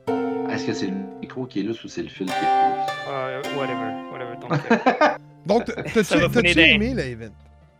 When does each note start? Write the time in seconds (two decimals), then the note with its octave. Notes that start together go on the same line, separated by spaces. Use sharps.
0.07 C4 A4 A#4 F5 F#5
2.28 C4 D4 G4
2.88 D5
3.44 C4 F4
6.17 C#2